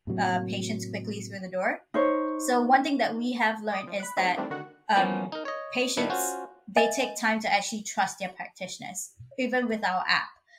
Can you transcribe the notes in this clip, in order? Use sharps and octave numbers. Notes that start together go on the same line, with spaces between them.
A2 C3 F#3 A#3
D#4 C5 C#5
D6 D#6
F3
B5 F#6
G3 A3 C4 D#4 F#4
D#3 E3 G3 A3 C4 D4
D3 D#3 F#4 F#5
E3 F3 A#3 B3 C#4
D#4 A#4
C#5 D#5
A#2 D#3 G3 D4 E4
C#4 F4 F#4 C5
D#5 E5 G#5 A6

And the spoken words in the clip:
uh, patients quickly through the door. So one thing that we have learned is that um, patients they take time to actually trust their practitioners, even with our app.